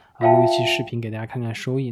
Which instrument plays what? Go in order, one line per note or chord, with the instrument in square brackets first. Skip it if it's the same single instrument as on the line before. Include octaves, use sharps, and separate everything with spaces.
[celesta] F4 E5 F5 G5 A5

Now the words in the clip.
啊，录一期视频给大家看看收益。